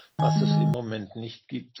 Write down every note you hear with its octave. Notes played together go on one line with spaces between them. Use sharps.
D#3 G#5
G#3
D#3